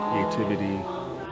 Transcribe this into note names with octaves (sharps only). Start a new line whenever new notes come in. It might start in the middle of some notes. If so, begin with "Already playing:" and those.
Already playing: G#3 G#5 A5
E3
C3
F#3
C3